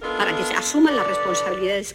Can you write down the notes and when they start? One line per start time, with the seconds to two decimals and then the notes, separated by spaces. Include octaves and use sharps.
0.02 B3 D4 D#4 F4 A4 A#4
0.88 D3 G3 B3 D5